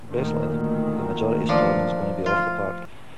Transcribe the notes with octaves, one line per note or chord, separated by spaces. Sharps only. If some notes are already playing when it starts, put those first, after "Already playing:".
D2 A#2 D#3
F3 D4
F4